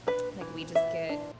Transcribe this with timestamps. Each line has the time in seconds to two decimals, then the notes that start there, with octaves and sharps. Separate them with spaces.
0.07 D4 B4
0.41 E3
0.75 E3 E5
1.09 D4